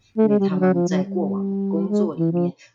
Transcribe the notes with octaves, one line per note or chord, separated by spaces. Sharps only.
A3
G#3
G3
F#3
F#3
F3
F#3
G3
G#3
E3
F3